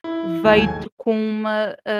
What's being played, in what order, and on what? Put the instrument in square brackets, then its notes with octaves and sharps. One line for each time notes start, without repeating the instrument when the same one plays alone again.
[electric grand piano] E4
D#2 F#3 A4
[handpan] G#3 [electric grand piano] G#5 G#6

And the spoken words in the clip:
veio com uma,